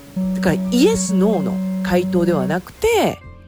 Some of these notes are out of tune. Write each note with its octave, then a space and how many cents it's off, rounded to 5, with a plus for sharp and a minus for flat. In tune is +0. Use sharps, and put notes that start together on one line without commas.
F#3 +15
F#3 +25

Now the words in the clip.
だからイエス、ノーの回答ではなくて、